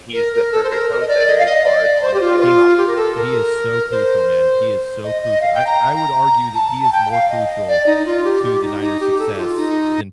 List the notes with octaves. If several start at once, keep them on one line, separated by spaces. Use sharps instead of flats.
A#4
A#4
A4
C5
A#4
A#4
D#5
D5
D#5
F5
D#5
D5
C5
G4
F4
F4
G4
A#4
A4
A#4
C5
D#5
D#5
F5
G5
A#5
A5
A5
G5
F5
D#5
D5
D#4
F4
G4
G4
D#4
D#4
G4
A4
G4
F4
D#4